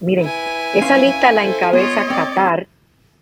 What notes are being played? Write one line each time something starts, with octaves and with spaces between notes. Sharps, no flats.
E4 B4 G#5
C#4 F5 C6
A4 C5
B3 F4 C#5 D#5
C4 D5